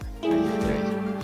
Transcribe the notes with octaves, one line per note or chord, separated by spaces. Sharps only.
G3 A3 E4 G4 G#4